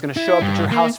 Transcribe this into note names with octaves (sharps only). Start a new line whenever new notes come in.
E4
G2
A#3